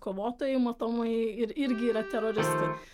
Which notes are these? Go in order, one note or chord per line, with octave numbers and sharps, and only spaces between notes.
G4
D#3 F3 A3 C5